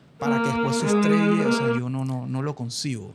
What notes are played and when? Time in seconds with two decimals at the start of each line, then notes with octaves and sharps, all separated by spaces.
0.23 A#3
0.83 G#3
1.43 A#3